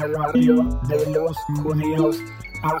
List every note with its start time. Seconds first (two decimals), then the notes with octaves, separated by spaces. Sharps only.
0.35 B3
0.65 G#1
0.82 B2
0.94 C5
1.06 C#5
1.37 A5
1.49 D3
1.68 D#3
1.83 A#5
1.98 E4
2.20 C7
2.44 C#7